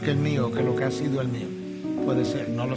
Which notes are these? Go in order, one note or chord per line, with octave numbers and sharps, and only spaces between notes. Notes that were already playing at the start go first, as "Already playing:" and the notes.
Already playing: A2 F#3 F#4 A4
A2
A#3
D#3 F#4 A4
C4
C3
G3
F#3
D4
C3 D#4
D4 F#4
A#3
D#4
A#2 D4
A#3